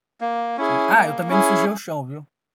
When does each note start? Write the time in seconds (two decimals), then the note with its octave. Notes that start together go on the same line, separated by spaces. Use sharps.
0.21 A#3
0.57 C#4 E4 G#4
0.93 A#3
1.29 C#4 E4 G#4